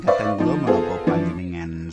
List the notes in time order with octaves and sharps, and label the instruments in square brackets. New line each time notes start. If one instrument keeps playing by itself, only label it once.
[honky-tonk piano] B4 C5 D5 E5 F5 C#6
F3 D#4
B3 F4 G#4 A4 C5
E3 F3 D4